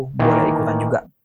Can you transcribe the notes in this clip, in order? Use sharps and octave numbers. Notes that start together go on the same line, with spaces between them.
D#3 E3 A#3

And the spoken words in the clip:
boleh ikutan juga